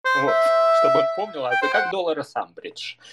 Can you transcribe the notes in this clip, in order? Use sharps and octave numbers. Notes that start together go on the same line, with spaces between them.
C5
E5
G5
C5
F#5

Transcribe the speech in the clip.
Вот чтобы он помнил, это как доллара Самбридж,